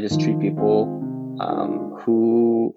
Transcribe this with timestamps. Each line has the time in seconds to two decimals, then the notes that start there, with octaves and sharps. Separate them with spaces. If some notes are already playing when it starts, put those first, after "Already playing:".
0.11 D#3 F3
0.57 G#3 C4 F4
1.01 C3
1.47 D#3 G#3 D4 F4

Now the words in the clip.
just treat people um, who